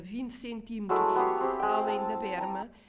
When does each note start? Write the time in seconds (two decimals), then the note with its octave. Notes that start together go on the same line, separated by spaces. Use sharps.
0.89 F#3 G#3 A3 E4
1.16 B3 G4 G#4 C#5
1.41 C4 G4
1.60 G#3 G5
1.88 A5
2.37 G5 A#5